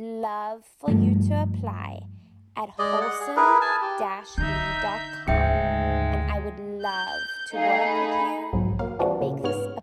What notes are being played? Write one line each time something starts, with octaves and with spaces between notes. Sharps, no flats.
G2 F3 A3
G#3 D5 D#5
F#5
G#4
E4 G#4 A#4 B4
G#5 A5
G4
D3 D#4 E5 G6
D2 G#2 C#3 G#3 E5 G5 C#7
G6
A3 D#4 G#4 F5
B5
B1 F2 G#2 F#3
F#3 A#3 F5
E3 C4 D4 F4 F#4
A#2 C#3
G#2 B3 C#5 F6